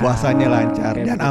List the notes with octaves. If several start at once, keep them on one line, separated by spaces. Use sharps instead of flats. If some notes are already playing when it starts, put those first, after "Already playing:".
C#4 D#4